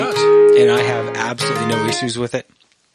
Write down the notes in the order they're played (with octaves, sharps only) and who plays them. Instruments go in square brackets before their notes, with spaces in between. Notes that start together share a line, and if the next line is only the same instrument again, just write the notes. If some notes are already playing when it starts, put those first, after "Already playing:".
Already playing: [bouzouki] G#4
D#3 G#3 C#4
A#2 F3 C#4
D#3 G#3 C#4
F4
D#4
F4